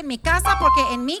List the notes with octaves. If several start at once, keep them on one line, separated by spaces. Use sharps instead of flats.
C2
G5 C#6 E6
C6